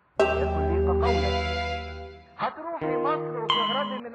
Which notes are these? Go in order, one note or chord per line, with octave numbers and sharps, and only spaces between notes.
D#2 F#3 G4 E5
E4 B4 F5
D#3 F4
G#3 B5 C6